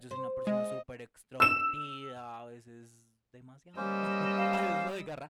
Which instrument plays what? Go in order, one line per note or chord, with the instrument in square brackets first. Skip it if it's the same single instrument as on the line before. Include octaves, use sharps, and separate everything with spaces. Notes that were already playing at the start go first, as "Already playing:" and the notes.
[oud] C5
[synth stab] G#3 [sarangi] D#5
[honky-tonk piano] E6 E7
[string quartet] G3 D#5 E6 [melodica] A#3 C#4 C5
[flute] F5